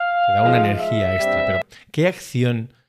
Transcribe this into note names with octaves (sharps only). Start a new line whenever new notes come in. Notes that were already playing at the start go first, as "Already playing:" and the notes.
Already playing: F5
G#2 F3 G#3
E5
G2 G3 C4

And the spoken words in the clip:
te da una energía extra. Pero, ¿qué acción,